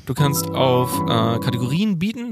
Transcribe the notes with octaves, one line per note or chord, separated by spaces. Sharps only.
G2 E3 G3 C#4 B5
E6
C#6
B5
G2 E3 G3 C#4 B5